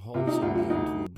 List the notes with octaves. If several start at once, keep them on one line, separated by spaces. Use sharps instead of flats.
C3 F4
D#4
D2 F4
F4
D2 D#4